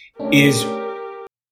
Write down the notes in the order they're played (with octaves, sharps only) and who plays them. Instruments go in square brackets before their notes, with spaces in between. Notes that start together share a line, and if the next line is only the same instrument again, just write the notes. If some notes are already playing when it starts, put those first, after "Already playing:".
[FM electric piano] A3 C#4 D4 [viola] G4 A#4